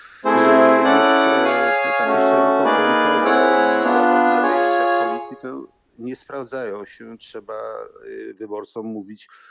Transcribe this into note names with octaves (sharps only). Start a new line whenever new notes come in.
A3 C4 E4 G#4 C5
C#4 E4 A4 D5 F#5
G#4 C#5 F5 G#5
A3 C#4 F#4
A#3 D#4 G#4 B4 D5
C4 E4 G#4 C#5 F#5
B3 D4 F4
F4 G#4 C#5